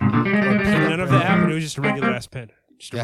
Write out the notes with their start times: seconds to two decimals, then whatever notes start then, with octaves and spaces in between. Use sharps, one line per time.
0.01 G#2 C3
0.13 A#2 D3
0.25 G3
0.33 G#3
0.42 G3
0.50 G#3
0.59 G3
0.67 G#3
0.75 D#3 G3
1.10 C3 D#3
1.28 F3 G#3
1.84 G#3 C4
2.02 G3 A#3